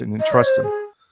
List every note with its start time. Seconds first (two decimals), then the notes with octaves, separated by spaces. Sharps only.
0.20 D#5
0.32 C#5
0.44 C5
0.63 G#4